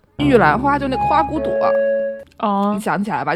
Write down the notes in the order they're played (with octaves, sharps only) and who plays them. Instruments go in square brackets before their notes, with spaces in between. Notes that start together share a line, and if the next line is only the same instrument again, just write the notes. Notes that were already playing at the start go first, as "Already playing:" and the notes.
[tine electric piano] C#2 C3
[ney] G#5
[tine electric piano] A3 [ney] C#5